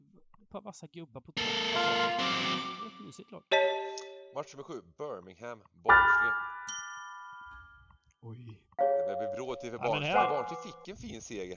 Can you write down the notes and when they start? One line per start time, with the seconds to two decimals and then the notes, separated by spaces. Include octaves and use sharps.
1.37 A#3 A4
1.74 F4
2.19 F#3 C4 D6
3.52 G4 C#5 D#5 A5 B6
5.89 G#5 B5 D6 F6 F#6 A6
8.79 G#4 C#5 F5
10.14 B4 C5 F#5 G#5 C6 D6